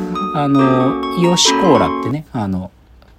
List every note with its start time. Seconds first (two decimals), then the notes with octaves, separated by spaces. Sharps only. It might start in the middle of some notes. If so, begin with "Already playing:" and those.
Already playing: A#3 D4 F#4 A4
0.15 D#6
0.55 D#6
0.59 A#3 C#4 F#4 A4 D6
0.80 C#6
1.03 C#6
1.24 A#5
1.45 A#3 C#4 F#4 A4 B5
1.64 C6
1.75 C#6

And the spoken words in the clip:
あの、イヨシコーラってね、あの、